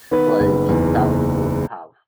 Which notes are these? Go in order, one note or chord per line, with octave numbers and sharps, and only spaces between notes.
D#3 B3 B4
F#1
E2
F#1